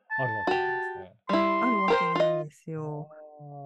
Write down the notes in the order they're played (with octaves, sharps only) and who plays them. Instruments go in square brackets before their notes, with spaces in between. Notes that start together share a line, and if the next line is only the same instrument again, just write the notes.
[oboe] A5
[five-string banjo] F#4 G4
[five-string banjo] G3 E4 [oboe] C6
[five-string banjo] G4 A#4 C5
F4 D#5